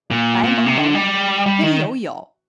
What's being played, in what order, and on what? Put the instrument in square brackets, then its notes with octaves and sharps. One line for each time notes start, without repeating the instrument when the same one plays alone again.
[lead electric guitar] A#2
A#2
C3
D3
G3
G3
D#3